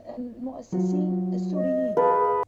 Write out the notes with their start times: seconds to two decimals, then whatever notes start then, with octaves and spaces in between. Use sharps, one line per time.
0.72 F#3 F4 F#4
1.53 D#5
1.97 G#4 B4 F5 A5